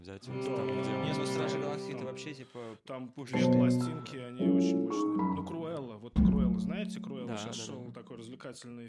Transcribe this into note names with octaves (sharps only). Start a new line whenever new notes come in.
C3 G3
B2 F#3 F#4 C5 A5 C7
E6
F#3 G#3 A3 C#4 E4 F4
D#4 G#4 C#6
F#2 B5
F#3 A3